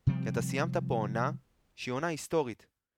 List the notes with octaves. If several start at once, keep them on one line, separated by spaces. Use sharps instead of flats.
C3 F3 G3 C4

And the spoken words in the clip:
כי אתה סיימת פה עונה שהיא עונה היסטורית.